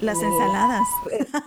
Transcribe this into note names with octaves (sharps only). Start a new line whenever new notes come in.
B5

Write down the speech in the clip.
Las ensaladas.